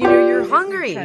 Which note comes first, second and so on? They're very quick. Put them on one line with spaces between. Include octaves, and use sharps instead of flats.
F4 G4 D5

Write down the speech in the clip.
You, know, you're it- it hungry.